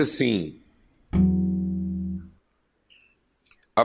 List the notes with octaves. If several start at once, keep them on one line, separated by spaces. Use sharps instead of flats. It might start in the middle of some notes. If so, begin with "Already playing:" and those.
E2 F#3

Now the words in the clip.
assim, a